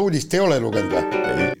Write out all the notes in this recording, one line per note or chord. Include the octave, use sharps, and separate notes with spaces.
D#4 A#4
G3 A4
F#3 G3 C4
F#5
C3 C#5 D5 G5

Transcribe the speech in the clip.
uudist ei ole lugenud või? ei,